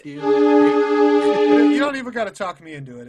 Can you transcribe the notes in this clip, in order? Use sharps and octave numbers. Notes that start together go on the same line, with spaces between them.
D4 G#4